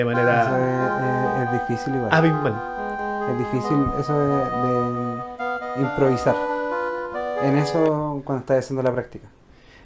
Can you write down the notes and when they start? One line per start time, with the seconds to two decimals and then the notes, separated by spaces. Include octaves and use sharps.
0.13 F4 G5
0.36 F4
0.58 F4
0.80 G#3
1.02 G#3
1.23 B3
1.46 B3
1.68 B3
1.89 B3
2.11 G#4
2.33 F4
2.54 B3
2.77 G#3
2.98 G#3
3.20 G#4
3.42 G#3
3.63 B3 D#5
3.86 B3
4.07 B3
4.30 B3
4.51 B3
4.74 B3
4.95 B3
5.18 B3
5.39 B3 F5
5.60 B3 D#5
5.83 D4 F5
6.04 B3 D#5
6.27 D4 B4
6.48 D4
6.71 F4
6.92 F4
7.14 B3 D5
7.36 G#4
7.58 B3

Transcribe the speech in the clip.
eso manera es, es- es difícil igual abismal. Es difícil eso de, de, mm, improvisar. En eso cuando estás haciendo la práctica.